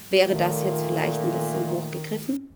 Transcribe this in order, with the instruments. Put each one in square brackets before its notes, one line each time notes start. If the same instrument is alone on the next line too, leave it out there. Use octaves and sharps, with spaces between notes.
[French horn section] A#2 A3 [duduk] D#3